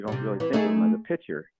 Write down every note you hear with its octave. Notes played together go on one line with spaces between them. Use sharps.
C3 G3
E3
A3 D#4 G#4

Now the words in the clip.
don't really think of him as a pitcher,